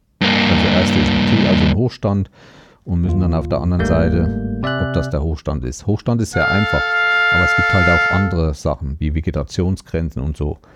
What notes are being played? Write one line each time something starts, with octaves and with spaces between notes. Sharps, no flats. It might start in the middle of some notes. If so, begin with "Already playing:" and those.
G2 A#3
D#2 F4
G1 G#2 G3 A3 A#3 G6
C3 D5 E5 G#5 F#6
A4 F5